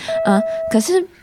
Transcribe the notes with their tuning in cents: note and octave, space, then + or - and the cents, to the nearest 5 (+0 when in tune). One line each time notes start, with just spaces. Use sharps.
E5 -20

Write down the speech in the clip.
嗯，可是